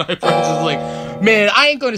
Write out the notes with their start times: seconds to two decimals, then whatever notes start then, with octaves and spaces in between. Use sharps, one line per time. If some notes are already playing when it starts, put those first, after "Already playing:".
0.23 D#2 A#2 E3 E4 G5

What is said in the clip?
my friends is like, man, I ain't gonna